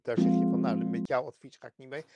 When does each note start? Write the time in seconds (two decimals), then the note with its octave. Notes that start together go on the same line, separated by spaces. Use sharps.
0.17 F3 G#3 A#3 C4 F4